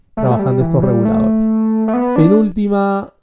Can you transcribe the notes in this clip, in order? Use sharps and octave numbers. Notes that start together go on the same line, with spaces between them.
A3
G3
A3
G3
E3
G3
A3
A3
B3
D4